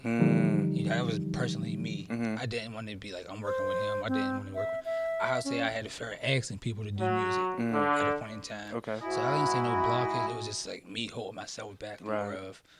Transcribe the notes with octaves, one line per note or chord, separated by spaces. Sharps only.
D3 E3 F3 G3 D#4 G4
C5
C4
E5
E5
C#4
F#3
D3
G#2 E4 F#4 D#5 E5 G#5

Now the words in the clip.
Mm. You know, that was personally me. Mm-hmm. I didn't want to be like I'm working with him. I didn't want to work with. I would say I had a of asking people to do music Mm. at a point in time. Okay. So I didn't say no blockage. It was just like me holding myself back more of,